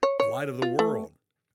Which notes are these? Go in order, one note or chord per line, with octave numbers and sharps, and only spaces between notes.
C#5
C#5
F4
A3